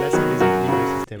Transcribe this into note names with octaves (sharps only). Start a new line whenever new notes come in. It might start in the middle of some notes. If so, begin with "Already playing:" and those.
Already playing: F#4 A#4
D#3 F#3 B3
F#2 F#4 A#4
C#3 F#3